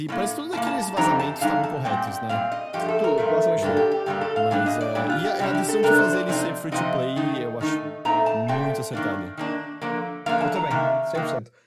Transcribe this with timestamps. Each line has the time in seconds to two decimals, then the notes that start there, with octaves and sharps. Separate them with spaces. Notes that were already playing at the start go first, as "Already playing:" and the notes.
0.08 A2 G3 A#3
0.53 A2 G3 A5
0.57 A#3
0.67 A5
0.83 A5
0.97 F2 D3 G3 C4 D#4 A#5
1.20 A5
1.41 F2 D3 G3 D#4 F5
1.64 A5
1.85 A#2 G3 C4 G5
2.07 G5
2.29 A#2 G3 C4 F5
2.52 D#5
2.73 G2 F3 A3 G4
2.89 A4
3.04 A#4
3.18 G2 F3 A3
3.62 G2 D3 G3 A#3 A4
3.77 G4
3.92 G4
4.06 G2 D3 G3 A#3 G4
4.21 A4
4.36 F5
4.51 A#2 G3 D4 F5
4.66 D#5
4.81 D5
4.95 A#2 G3 D4 G4
5.10 F4
5.25 G4
5.39 C3 G3 D4 G4
5.55 G4
5.69 A4
5.83 C3 G3 D4 A#4
5.98 C5
6.13 D5
6.28 C3 F3 C4 D#4
6.72 C3 F3 C4 D#4 D#5
7.16 D#3 A3 D#4
7.61 D#3 A3 D#4
8.05 A#2 A3 C4 D#4 A#5
8.26 A5
8.48 A#2 A3 C4 G5
8.93 D#3 A#3 D4
9.37 D#3 A#3 D4
9.82 D3 F3 A#3
10.26 D3 F3 A#3 F5
10.41 A5
10.56 A#5
10.70 C3 D#3 A#3
11.15 C3 D#3 A#3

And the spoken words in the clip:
E parece que todos aqueles vazamentos estavam corretos, né? Tudo, basicamente é. tudo. Mas é. E a, a, decisão de fazer ele ser free to play eu acho muito acertada. Eu também, 100%.